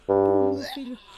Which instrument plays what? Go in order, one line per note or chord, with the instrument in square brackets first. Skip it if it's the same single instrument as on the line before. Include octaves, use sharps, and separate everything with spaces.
[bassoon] G2